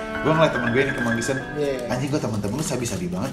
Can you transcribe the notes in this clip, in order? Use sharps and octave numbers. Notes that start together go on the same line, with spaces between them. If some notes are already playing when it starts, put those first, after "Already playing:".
Already playing: D3 F#3 A3
F#6
F6
F#6
D3 F#3 A3 G6
G#6
G6
G#6
G6
G#6
G6
D3 G3 B3 D#4 G#6